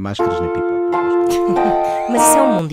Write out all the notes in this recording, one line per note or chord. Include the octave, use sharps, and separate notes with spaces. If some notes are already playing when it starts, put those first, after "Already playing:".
F4 A4 F5
F4 A5 C6
D#5 F#5 G5 A5
A#3 D#4